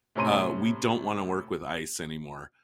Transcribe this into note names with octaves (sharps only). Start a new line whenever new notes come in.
A2 C3 C#4 A#5 C6 D#7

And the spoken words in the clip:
uh, we don't want to work with ICE anymore.